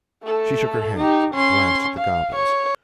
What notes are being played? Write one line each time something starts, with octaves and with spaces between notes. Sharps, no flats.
A3 A4
D#4 G4
C#4 C6
F5
C#5